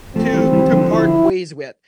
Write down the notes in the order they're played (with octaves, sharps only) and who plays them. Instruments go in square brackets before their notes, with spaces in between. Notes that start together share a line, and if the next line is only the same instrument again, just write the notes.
[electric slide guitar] F3 A3 [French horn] C4
[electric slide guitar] E3 G3
E3 G3
D3 F3
[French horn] E4